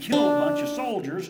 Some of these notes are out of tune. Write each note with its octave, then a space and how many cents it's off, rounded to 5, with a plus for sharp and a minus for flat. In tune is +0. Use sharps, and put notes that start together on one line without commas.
D4 -5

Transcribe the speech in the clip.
kill a bunch of soldiers.